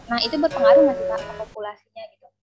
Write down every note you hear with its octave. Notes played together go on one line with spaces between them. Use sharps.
B3 A#4
D3 F#3 F4 C#5
E3 F3 G#3 D5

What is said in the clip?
Nah, itu berpengaruh nggak sih kak ke populasinya gitu?